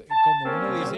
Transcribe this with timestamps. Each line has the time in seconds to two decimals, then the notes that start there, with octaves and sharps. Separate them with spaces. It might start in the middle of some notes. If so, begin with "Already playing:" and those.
0.10 A5
0.45 A#3 C4 C#4